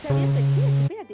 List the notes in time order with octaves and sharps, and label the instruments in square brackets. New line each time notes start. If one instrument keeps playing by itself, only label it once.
[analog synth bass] C#3